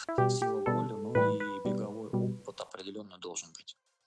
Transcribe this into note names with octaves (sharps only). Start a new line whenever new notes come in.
E4
B2 G3 G4
G4
B2 G3 A4
A2 E3 G3 B4
B4
B2 G3
B2 G3